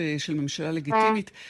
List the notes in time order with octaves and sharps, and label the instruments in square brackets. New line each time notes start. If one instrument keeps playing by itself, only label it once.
[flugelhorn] A3